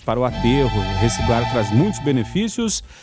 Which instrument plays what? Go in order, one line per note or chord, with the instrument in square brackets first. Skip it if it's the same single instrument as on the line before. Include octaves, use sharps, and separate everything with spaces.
[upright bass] F#1 F#2 [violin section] E5 G5 A5
[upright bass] A#2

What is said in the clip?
para o aterro. Reciclar traz muitos benefícios.